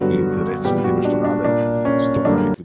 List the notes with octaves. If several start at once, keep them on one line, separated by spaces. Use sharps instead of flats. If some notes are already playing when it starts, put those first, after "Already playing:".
Already playing: G2 D3 F#3 B3 F#4
A#2 G3 B3 G4
F#4
D4
D4
A#2 A#3 D4
C#4
F#2 D3 G3 A#3 D4